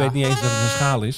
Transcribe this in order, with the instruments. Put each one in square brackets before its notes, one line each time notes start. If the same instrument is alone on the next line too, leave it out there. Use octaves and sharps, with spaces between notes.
[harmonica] B3
G4
G#4
C#4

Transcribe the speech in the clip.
weet niet eens dat het een schaal is.